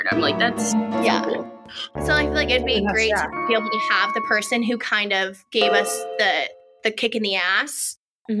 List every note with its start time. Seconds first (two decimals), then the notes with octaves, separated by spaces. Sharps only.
0.12 B3 E4 G4 A#4 E5
0.29 F#3
0.42 D#2
0.56 A3 D4 A#4 F5
0.71 A3
0.91 A#3 D4 E4 F4 G#4 C#5
1.95 D2 C#5
3.32 D#4 F4 C#6
5.61 A4 C5 F5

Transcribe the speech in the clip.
And I'm like, that's Yeah. so cool. So I feel like it'd be Oh great yeah. to be able to have the person who kind of gave us the the kick in the ass Mm-hmm.